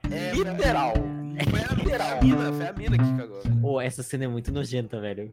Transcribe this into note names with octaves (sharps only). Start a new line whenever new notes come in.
D3
F3
D#3
D3
D3
C3
D3
D3
A#2
C3
A#2
F2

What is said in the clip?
É, literal. Foi a, foi a Literal. mina, foi a mina que cagou, velho. Ô, essa cena é muito nojenta, velho.